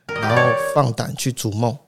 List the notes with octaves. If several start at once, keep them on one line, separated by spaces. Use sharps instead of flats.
A#4
D#5
G4
D5
C#5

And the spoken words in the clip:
然后放胆去逐梦。